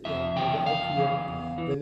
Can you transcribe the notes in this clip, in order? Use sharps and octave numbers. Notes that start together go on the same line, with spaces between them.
F2 E5
C#3 E3 G5
F2 F5
C#3 E3
E2
E3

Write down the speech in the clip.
ja heute auch hier. Wenn